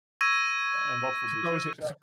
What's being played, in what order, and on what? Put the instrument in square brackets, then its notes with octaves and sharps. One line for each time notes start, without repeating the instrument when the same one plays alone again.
[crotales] C#6 E6 G#6 A#6 D#7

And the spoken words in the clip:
En wat voor gekozen, is?